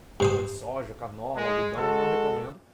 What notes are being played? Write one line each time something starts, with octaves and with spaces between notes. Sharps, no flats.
G2 C5 D#6
G#3
G#3 F#4 A4